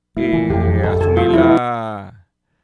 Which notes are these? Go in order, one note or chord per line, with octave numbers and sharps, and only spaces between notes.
A3 E4
E3
F2 G4
F2
F2 A4
F2 A4
A3 F4
E3 E4